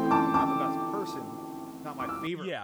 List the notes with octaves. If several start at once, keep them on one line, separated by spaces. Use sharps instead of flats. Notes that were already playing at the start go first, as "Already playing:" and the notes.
Already playing: E3 A3 C4 G5 C6
A5 D6
A5 D6
D6
E6